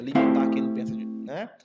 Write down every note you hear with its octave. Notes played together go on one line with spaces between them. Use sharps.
A3 C4 E4 G4 C5 F5